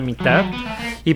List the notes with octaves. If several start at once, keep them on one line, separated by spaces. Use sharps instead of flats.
F#3
F3
G3
F#3
B3
A3
A#3